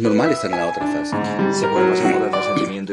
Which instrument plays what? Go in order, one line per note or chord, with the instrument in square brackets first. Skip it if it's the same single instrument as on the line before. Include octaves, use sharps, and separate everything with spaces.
[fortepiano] B4
E5
G#5
D4
G#2
G3
A#4
F#3
F#4
D5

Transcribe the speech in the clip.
normal estar en la otra fase. Se puede pasar por el resentimiento